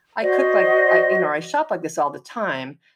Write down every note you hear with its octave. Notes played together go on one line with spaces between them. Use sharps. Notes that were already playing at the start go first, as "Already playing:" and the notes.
F#4 C5 D5 D#5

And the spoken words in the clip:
I cook like, I, you know, I shop like this all the time.